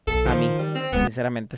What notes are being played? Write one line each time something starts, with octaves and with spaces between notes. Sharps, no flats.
B1 A4
D#3 F3
G3
C4
D1 G#3 B3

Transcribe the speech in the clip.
a mí, sinceramente.